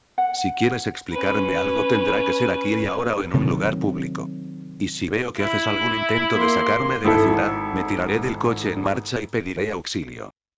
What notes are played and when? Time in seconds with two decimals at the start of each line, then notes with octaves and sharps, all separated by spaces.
0.18 F#5
1.12 C#4 B4
3.34 C3 D#3 F#3
5.38 E4
6.34 A#3 C6
7.04 G#1 E4 A4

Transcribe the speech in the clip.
Si quieres explicarme algo tendrá que ser aquí y ahora o en un lugar público. Y si veo que haces algún intento de sacarme de la ciudad, me tiraré del coche en marcha y pediré auxilio.